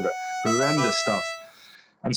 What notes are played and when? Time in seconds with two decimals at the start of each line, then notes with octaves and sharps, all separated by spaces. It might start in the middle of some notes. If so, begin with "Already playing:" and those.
Already playing: F#5
0.46 E5
0.61 E5
0.77 G4 B4 E5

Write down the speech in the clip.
of it. Horrendous stuff. And